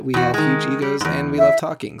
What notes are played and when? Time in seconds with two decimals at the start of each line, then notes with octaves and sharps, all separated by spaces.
0.14 E2 F#4
0.34 D#3 G#3
0.82 G3
1.01 E2 G#2
1.38 E5